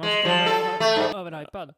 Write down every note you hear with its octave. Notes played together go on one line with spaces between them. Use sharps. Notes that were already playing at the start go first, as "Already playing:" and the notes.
G#3
F3
A4
A3
G#2